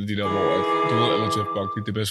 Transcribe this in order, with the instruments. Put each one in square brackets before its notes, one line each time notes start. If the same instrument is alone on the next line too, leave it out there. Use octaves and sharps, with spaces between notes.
[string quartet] D#3 E3 G#4 [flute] D6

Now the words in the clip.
af de der, hvor at, du ved, eller Jeff Buckley, det bliver